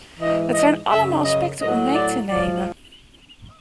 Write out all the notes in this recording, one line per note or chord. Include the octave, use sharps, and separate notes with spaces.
G#2 E3 D#5
D#5
F#2 C#3 F#3 E5
D#5
A2 F#3 D#5
D5
G#2 F3 D5